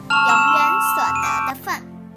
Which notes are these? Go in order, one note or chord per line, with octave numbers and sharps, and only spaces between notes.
A5 C#6 E6 F6 F7
E6 E7
C6 F6
C6 F6
D#7
C#6 D6 E6 G6 D7